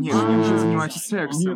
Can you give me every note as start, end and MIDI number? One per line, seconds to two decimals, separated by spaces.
0.10 0.79 45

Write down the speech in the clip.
Нет, они уже занимаются сексом.